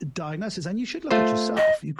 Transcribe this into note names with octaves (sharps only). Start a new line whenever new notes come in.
A3 F4 C5
D#5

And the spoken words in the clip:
diagnosis, and you should look at yourself. You,